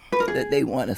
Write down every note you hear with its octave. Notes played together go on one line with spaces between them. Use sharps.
B4
A#4
G#4